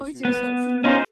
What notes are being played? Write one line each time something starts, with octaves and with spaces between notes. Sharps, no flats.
B3
C#4 D#4 F4 G4 G#4 C5